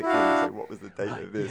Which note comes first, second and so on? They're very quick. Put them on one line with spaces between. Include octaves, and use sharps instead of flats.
E4 F#4 F5 D4